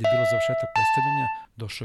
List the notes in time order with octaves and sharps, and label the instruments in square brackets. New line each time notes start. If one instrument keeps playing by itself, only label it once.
[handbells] E5
A5